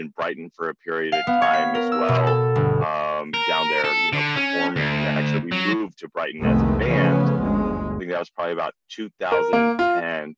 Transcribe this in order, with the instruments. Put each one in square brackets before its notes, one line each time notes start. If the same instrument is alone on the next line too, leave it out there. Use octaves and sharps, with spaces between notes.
[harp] F5
B3
C#5
B6
A#4
E6
B2
A4
G1
[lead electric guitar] A#4
A4
D3
C#4
D2
F#3
[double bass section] C2 F2 D#3 G#3 A3 B3
C#3 E3 F3 A3 B3 C#4
G1 D2 G#3
[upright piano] A#4
A#3
F4